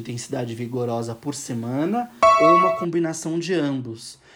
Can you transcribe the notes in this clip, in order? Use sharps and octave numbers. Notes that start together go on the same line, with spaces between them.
E5 C#6